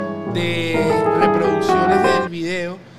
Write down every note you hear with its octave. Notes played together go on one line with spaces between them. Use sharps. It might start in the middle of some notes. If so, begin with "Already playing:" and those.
Already playing: G2 E3 G#3 C#5
A#2 G3
G#2 E3 G3 A#4
A4
G#4
G2 E3 G3 G#4
G4
G2 E3 G3 F#4
F#4
G4
C5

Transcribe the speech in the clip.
de reproducciones del video